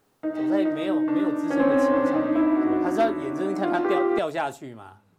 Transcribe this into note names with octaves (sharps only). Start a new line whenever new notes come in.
D#4
D#4
D4
C#4
C4
C#4
D4
D#4
E4
F#4
F4
G4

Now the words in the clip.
走在没有没有支撑的桥上面，对，他是要眼睁睁看他掉掉下去吗？